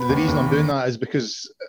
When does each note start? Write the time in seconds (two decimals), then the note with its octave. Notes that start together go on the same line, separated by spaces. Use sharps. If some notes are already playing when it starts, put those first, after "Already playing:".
Already playing: B3 B5
0.09 D#2
0.28 D#2
0.46 D#2